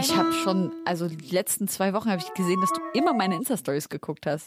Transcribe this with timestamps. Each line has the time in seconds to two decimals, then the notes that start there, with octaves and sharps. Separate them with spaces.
0.09 E4
2.10 F#4
2.24 A4
2.36 C#6
2.53 C#6
2.69 E4
2.82 D#5
2.95 F5
3.11 F#5
3.23 C#6